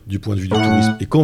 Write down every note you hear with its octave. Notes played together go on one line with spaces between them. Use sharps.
A2 F#5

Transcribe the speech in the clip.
du point de vue du tourisme. Et quand